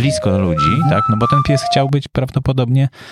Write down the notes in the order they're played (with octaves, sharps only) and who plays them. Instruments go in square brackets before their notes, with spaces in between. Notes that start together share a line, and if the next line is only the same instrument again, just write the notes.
[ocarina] D#5
C5
C5
E6
G5
E6
D6
E5
F5